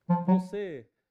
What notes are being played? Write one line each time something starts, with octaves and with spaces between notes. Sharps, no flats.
F3
F#3